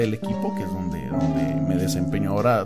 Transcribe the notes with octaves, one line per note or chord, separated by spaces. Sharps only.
G3 A#5
D#3 C4 C#4 E5